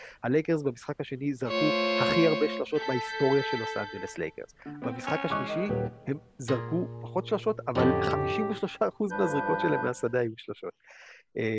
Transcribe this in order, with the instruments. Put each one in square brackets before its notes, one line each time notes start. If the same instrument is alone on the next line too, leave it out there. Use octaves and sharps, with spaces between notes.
[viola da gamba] A3 F4 C5 [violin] C#5
[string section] A4 G6 B6
[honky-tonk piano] D3
B3 C4
[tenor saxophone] C#4
[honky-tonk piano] E3 G#3 G#4 [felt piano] C#6 D6 F#6
[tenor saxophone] D#3 [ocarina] D#5
[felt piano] D#1 [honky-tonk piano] D#3 G4 [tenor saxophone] F#3 [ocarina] B4
[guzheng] A#2 G#4
[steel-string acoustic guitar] F2 D3 [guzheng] A2 F#3 [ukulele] C#4 A4 D#5 [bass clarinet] G4
[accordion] G2 F3 D4 B4 G6